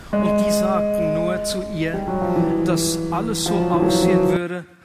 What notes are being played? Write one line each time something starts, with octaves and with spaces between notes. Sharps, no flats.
G#3
G3
F#3
F3
E3
F3
F#3
E3
F#3
F3
F#3